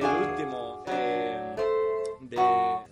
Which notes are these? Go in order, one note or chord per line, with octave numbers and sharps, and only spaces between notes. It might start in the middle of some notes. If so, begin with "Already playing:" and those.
D4 F#4 G#4 F5
F#3 D4
A3 C5
F#2 F#4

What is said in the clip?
El nosotros? último eh, de,